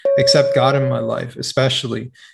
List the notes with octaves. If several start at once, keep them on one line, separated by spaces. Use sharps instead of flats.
C#5